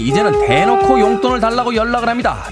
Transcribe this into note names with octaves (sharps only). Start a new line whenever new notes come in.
G#4
G4